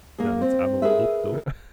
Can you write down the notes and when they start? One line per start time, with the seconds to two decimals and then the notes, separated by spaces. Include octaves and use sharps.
0.18 A#3 G#4
0.41 C4
0.82 G#4 A#4 B4 E5